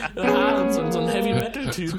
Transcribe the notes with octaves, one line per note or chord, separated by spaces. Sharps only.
B3 C#4 G#4
A#3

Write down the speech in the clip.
Haaren, so, ein- so ein Heavy Metal Typ.